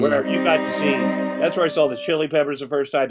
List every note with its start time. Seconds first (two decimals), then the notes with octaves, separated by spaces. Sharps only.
0.12 D#5
0.23 G3 C4 D#4 D5